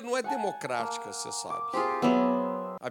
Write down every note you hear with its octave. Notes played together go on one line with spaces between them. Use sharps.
F#5 G#5 A5
A#3
D6
C4 F4 G4 G#4
F#3 B3 E5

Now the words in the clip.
não é democrática, você sabe. A